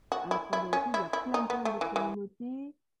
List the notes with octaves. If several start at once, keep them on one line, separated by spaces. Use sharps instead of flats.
F#4
E4
E4
C#4
E4
E4
D#4
B3
A3
E3
E3